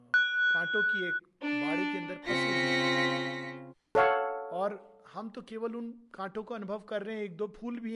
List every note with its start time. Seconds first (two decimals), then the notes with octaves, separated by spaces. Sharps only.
0.14 F#6
1.42 D4
2.26 C#3 C4 F4 A#6 B6 C#7
3.95 A4 C#5 F5 F#5